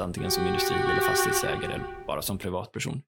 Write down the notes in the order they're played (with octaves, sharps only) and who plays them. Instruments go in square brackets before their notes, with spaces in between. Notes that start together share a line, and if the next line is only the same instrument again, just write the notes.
[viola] F#4 G4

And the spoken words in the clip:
antingen som industri eller fastighetsägare eller bara som privatperson,